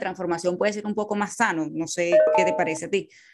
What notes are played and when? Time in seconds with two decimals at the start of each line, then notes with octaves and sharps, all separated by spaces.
2.12 D#5
2.20 C5
2.27 A#4
2.34 A5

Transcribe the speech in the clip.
transformación puede ser un poco más sano. No sé qué te parece a ti.